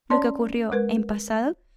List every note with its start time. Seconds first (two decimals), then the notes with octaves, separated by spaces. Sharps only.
0.10 C#4 C#5 D5 A5 C6
0.72 G#3 A#4 B4